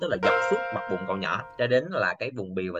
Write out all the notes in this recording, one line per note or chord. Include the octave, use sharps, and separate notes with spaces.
A#4 C5 F5 E6